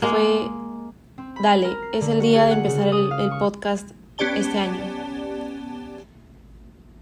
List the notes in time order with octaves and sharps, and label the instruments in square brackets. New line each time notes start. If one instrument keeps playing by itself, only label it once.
[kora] G#3 A#3
[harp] C4
B5
A#4
C7
D3
F#4
G#4
F#5
C#3
D#6
F5
C#6
[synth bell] B3 C#4 G4 D5 A5 G7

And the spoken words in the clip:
fue, dale, es el día de empezar el, el podcast este año.